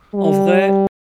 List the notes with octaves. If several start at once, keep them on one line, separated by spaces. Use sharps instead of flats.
G3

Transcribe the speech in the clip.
En vrai,